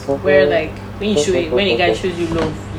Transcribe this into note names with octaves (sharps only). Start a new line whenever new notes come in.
C#3
D3
D3
C3
B2
A#2
A2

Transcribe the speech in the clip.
Where like when you show it, when a guy shows you love,